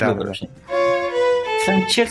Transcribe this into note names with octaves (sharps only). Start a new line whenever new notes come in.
F4 C#5
B4
A4